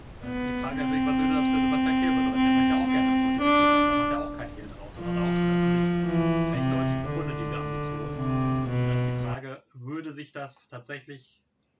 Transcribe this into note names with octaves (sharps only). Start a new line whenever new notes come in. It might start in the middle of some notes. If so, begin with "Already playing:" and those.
B3
C4
C4
C4
D4
F3
E3
C3
D3
C3
B2